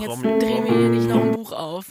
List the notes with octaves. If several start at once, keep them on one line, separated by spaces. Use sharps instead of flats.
A3
A#2
A3